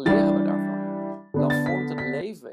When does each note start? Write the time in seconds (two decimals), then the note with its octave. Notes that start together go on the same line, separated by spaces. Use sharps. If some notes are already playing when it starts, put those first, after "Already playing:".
0.06 E3 G3 D4 A6
1.34 D3 B3 D4
1.50 A6
1.66 B6
1.98 B6